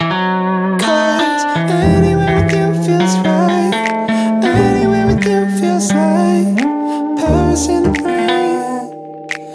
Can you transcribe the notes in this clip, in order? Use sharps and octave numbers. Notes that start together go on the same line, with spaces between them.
E3
F#3
A3
D4
E3
E3
F#3
F#3
G3
A3
A3
B3
A3
G3
G3
D4
B3
A3
B3